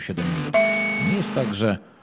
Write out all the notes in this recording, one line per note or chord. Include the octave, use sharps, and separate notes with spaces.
D3 B3
G#3 A#3 E5 C#7